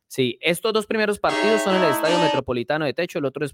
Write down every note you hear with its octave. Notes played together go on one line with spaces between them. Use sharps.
D#4 G4 G#4 C#5 E5
A3 D#4 E4
D4 D#4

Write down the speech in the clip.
Sí, estos dos primeros partidos son en el Estadio Metropolitano de Techo, el otro es